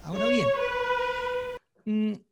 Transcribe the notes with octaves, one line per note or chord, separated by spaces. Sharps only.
C#5
B4